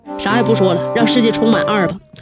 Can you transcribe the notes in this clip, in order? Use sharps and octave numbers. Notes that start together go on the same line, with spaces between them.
G3 C4 D4
C3
D3
D5